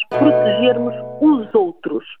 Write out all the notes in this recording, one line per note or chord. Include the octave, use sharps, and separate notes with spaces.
B2 A3 B3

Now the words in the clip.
protegermos os outros.